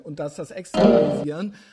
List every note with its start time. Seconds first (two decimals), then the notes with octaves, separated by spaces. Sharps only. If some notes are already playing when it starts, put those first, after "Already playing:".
0.74 D#4
0.77 F3
0.81 G3
0.84 A#2